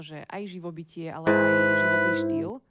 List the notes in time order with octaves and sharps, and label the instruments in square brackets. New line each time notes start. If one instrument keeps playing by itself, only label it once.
[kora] G#2 [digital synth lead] E4 [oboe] B4 [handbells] C5